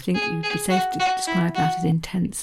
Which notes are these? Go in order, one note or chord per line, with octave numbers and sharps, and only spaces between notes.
G#4
G#4
F#4
F#4
E4
F#4